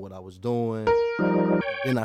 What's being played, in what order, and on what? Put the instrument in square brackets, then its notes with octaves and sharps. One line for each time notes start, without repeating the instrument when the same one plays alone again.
[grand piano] A#4
[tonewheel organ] F3 G3 D#4
C#5 G5